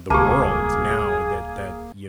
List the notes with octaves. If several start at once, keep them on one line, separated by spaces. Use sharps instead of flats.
D#1 C#2 A#3 G4 G#4 A5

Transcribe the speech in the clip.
the world Mhm. now that that you